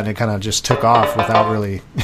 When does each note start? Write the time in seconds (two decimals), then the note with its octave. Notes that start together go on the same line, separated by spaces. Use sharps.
0.71 C#3
0.95 E3
1.03 D3
1.19 F3
1.35 F3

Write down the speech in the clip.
And it kind of just took off without really